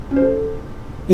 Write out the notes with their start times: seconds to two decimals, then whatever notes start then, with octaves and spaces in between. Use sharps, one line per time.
0.11 C#4
0.16 C5
0.22 A4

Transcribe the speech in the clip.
Y